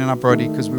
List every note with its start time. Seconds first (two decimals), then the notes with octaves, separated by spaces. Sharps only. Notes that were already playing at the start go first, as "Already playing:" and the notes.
Already playing: F#3 B3 D#4
0.28 D#3 A3 D#4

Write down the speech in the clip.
in our body because we